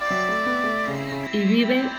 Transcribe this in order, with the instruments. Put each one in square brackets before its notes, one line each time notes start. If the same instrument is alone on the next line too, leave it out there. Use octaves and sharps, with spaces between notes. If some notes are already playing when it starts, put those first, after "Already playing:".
Already playing: [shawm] D5
[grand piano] F#3
A3
B3
A3
C#3
C#3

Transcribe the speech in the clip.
y vive